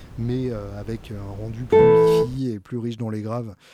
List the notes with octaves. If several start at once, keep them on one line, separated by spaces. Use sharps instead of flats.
E3 A3 A4